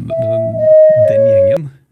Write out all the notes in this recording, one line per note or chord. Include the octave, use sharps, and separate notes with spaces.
E5
D#5
C#5